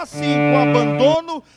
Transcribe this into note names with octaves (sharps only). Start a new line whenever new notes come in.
D3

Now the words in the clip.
assim, com abandono